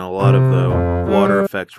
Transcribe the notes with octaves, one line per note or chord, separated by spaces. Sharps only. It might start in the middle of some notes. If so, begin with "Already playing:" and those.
C3
F2
G3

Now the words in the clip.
a lot of the water effects